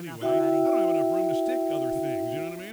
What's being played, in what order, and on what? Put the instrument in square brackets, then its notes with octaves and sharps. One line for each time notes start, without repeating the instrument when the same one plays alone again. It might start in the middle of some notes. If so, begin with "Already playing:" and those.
[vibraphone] E4 F#4 E5 G5